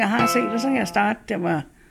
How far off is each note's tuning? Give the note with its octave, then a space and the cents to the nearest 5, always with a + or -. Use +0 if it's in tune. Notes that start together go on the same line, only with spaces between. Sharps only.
F3 -30 E5 +5